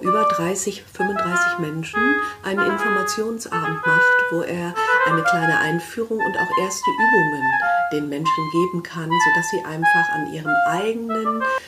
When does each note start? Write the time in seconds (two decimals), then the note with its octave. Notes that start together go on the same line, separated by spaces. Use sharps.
0.06 D5
1.00 G#5
1.16 E5
1.31 F4
1.94 G#4
2.57 F4
2.69 E4
2.79 G#4
3.52 A4
3.64 G#4
3.83 B4
4.76 A4
4.88 B4
4.99 C5
5.11 D5
5.25 F5
5.42 G#5
6.20 A5
6.37 A5
6.52 C6
6.84 B5
6.99 A5
7.41 A5
7.52 G#5
7.62 F5
8.25 C6
9.11 B5
9.20 A5
9.83 G#5
10.46 F5
11.09 E5
11.25 D5
11.41 C5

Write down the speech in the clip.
über 30, 35 Menschen einen Informationsabend macht, wo er eine kleine Einführung und auch erste Übungen den Menschen geben kann, sodass sie einfach an ihrem eigenen